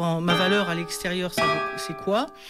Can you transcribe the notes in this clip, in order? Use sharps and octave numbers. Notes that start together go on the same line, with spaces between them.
D4 G#4 G5
G4 E5 G#5 D6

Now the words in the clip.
en, ma valeur à l'extérieur, ça vaut c'est quoi?